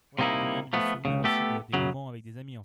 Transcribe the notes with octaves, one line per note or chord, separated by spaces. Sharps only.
C3 G3 A#3 D#4 E4
F3 A3 B3
C#2 G#2 C#3
A3 B3 G4 A4
F#2 C#3 F#3